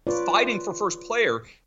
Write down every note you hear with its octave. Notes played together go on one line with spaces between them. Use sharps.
F4 B4 C#5 D5